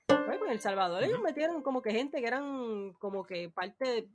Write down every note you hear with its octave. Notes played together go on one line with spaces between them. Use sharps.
D4 C5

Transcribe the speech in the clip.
Oye, pues en El Salvador ellos metieron como que gente que eran como que parte